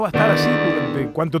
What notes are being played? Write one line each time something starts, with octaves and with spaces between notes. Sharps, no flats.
E2 D3 D#3 B3 D5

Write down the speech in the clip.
va a estar así durante cuánto